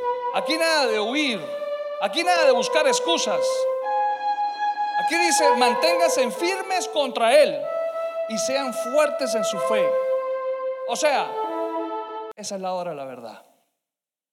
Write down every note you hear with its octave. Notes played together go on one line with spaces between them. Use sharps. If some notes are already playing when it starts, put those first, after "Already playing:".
Already playing: B4
C5
D5
C5
B4
C5
G#5
G#5
G#5
G#5
B4
C5
B4
A4
E5
E5
E5
E5
C5
C5
A4
E4
A4